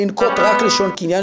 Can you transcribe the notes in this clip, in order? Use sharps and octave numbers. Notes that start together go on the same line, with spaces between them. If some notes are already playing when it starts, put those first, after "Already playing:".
G3
C#4
B3